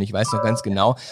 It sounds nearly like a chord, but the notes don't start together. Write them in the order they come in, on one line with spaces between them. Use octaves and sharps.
D6 B5 E6 D5 C#5